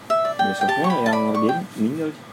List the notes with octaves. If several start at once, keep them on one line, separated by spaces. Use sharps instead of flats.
E5
D5
G5
G5
G4 A5
C#6
B5
A5
D5 B5
C#6
G5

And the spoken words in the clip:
besoknya yang ngerjain meninggal